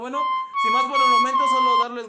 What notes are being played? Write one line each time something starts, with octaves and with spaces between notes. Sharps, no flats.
C6
C#6
C#6
C6